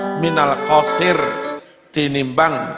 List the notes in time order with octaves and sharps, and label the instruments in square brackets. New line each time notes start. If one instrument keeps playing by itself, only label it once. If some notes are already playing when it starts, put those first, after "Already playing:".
Already playing: [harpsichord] G3 B3
[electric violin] B4
A4
[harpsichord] C#4 E4
C#4 E4
D4